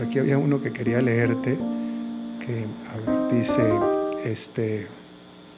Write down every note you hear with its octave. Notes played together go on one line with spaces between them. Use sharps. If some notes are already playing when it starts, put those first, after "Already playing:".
Already playing: A#3
A#3
C4
A#3 D4
C4 D#4
D4
D#4
F4
D#4 G4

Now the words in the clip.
Aquí había uno que quería leerte. Que, a ver, dice, este,